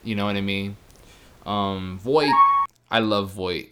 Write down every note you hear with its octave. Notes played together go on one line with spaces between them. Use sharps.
G#5
A#5
C#6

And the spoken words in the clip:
You know what I mean? Um, I love Voit.